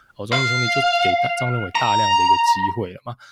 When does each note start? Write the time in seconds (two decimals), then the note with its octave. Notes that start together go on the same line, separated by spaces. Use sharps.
0.33 F5
1.75 A#5